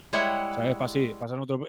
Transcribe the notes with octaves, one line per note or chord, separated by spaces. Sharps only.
G3 G#3 E4 C#5 F#5